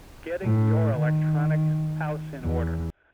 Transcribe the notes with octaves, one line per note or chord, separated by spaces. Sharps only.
A2
D#3
E2